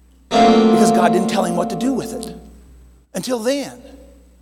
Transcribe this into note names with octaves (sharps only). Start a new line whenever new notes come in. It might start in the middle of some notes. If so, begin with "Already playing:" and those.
F#3 A3 A#3 C4 D4 F4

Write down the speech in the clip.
because God didn't tell him what to do with it until then.